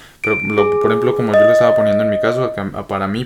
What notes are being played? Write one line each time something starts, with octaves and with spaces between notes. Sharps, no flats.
D7
G#4
D#5